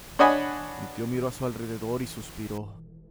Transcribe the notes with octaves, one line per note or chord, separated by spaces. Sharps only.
D4 C#5 D#5 F#5 G#5 B5